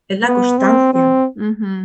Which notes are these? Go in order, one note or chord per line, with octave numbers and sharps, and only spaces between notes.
B3
C4
C4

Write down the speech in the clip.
es la constancia.